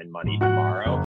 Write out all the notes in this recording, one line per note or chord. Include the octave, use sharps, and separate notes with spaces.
G#2 B2 F3
F#4 F#5 F#6
F#1 F2